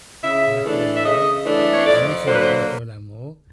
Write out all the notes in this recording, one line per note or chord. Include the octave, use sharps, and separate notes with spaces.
C#3 E5
E3 A3 D4
E5
C#3 D#5
E3 A3 D4
C#5
F2 D5
D3 F#3 A#3 C5
B4
C5